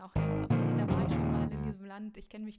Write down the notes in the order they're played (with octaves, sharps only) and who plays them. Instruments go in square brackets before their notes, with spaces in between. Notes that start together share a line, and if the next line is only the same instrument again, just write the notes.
[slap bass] G#1 D#3
A#2 D3 D#3 F3
G1 F#2 C3 F3
D#2 A#2 C#3
D2